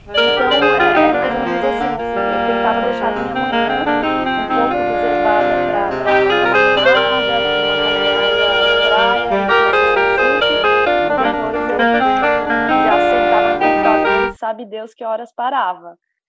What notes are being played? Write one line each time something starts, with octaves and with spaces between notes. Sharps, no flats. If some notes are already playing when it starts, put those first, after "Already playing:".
G#3
A#4 D5
D3
G4 A#4
G#3
D5
D3 G#4 C5
G3 F4 G#4
D3 D#4 G4
G3 D4 F4
C4
D3 A#3
F3
G#3
D3
A#2 A#3
G3
A#2
G3
C3
F3
G#3
C3
D3 C4
G#3 A#3
D3 C4
G#3 A#3 D4
C3 C4 D#4
F3
C4
G#3
C4 D#4
C3
D3 D4 F4
G#3
D3
G#3
C3
F3
G#3
C3
C3 D#4 G4
G3
F4 G#4
C3 A#4
G#4 C5
G3
C3 D5
C5
G3 A#4 D5
C3
G3
D3
G3
D3
G3
A#2
G#3
A#2
G#3
A#2
G3
A#2
G3
A#2 G4 A#4
G3
G#4 C5
A#2
G4 A#4
G3
A#2 G#4 C5
F3
A#4 D5
G#3
G#4 C5
A#2
C3 D4 F4
D#3
D4
C4
G3 A#3 D4
A#3 D4
C3
A#2 A#3 D4
G#3
A#3
A#2
D4
C4
G#3
D3 A#3 D4
G#3
A#3 D4
D3
C4 D#4
G#3
D3 D4 F4
G3
D3
G3
A#2 D#4 G4
G3
D#4 G4
A#2
G4 A#4
G3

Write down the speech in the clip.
Então é, é mais ou menos assim, assim, eu tentava deixar a minha manhã um pouco reservada para uma remada, para uma caminhada na praia e para uma sessão de surf, e depois eu já sentava no computador e sabe Deus que horas parava.